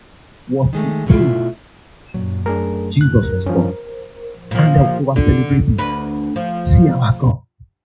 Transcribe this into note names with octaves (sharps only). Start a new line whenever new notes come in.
D#3 G#3 A3
B2 A3 E4 F4
F#2 A#2 F#3
A3 D4 G#4 A#4
F#2 F#6
G2 F3 C#4
A#2 F3
D3
D2 B4
F3